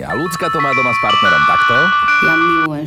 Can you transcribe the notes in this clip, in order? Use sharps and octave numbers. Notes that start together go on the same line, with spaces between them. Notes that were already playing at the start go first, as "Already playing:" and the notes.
E6 A6
C#6
E6
C#6 B6
C#6 D7
C#6
D6 F#7
F#6
D6
F#6
F#6
D6
F#6 D7
F#6
D6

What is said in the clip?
A ľudská to má doma s partnerom, takto? Ja milujem